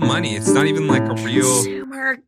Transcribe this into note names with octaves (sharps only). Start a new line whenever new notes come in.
A2
G3 D4
A2
G3 D4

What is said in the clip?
money. It's not even like a real. consumer